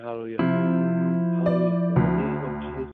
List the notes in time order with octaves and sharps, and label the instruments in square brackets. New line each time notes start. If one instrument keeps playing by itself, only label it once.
[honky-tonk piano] C3 [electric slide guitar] F3 E4
[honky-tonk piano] D5
D2